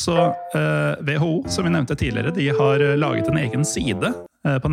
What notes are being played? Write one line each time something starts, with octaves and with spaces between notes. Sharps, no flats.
C5 F5
F2
B3
A4
E4
A2
F2